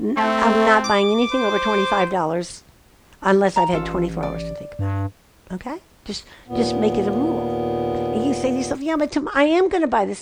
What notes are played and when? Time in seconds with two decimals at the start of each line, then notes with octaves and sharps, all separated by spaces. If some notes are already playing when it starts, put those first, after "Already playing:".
0.17 A3 C4
0.84 D6
1.31 C5
3.56 A#5
3.73 A1 F4 A4
4.23 D5
4.79 G2
6.48 D#2 A#2 B3